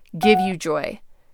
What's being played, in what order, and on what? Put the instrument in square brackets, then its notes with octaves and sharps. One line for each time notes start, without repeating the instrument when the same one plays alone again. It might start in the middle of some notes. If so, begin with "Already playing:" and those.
[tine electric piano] F#5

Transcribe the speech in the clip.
give you joy?